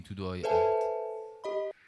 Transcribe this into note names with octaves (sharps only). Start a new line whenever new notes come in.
A4 B4 C5 E5 G#5 A5
G4 D#5 B5